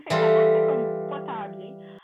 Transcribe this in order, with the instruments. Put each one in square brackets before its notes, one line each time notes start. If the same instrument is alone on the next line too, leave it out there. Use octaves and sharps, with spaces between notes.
[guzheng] E3 G3 F4 A4